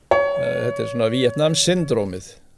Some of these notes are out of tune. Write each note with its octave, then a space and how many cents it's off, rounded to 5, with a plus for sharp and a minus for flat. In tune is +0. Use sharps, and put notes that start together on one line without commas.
C#5 +25